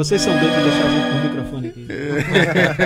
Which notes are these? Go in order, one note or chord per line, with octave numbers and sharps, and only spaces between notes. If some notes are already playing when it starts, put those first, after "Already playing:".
F3 B3 D4 D#5 G5 G#6